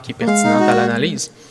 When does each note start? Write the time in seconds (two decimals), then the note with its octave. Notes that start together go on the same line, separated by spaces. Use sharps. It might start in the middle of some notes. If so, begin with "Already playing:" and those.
0.22 A#3
0.27 G#3 F5
0.44 D#4
0.60 F#4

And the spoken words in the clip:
qui est pertinent à l'analyse.